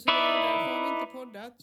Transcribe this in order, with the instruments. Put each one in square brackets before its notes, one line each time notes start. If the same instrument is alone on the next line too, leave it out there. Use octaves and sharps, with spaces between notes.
[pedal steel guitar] D#4 E4 B4 D5 E5